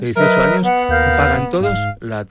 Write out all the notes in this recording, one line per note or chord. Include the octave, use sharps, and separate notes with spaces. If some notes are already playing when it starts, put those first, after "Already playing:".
F#3 A#4 B4 D#5 E5
B3 F#5
D#2 A#4 F5 G6
G#2 F5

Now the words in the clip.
De 18 años, pagan todos la...